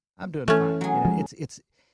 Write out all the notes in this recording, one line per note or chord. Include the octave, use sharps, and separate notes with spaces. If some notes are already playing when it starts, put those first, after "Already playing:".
E3 A3 C#4
F#3 G#4
F3 G#3